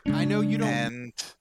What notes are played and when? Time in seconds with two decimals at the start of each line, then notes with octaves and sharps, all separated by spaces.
0.06 C#3 G#3 C#4 D4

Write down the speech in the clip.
I know you don't. And